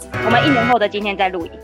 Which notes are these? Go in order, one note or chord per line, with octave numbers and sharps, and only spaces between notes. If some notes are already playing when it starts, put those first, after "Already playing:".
B2 C#4 E4 G#4 D#5 F#5
C#3
E3